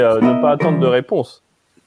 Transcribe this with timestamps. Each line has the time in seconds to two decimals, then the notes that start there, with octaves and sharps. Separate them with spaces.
0.22 B3 E4 A#4 D#5 E5
0.60 E3 F3 G3 A#4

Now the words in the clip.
euh, ne pas attendre de réponse.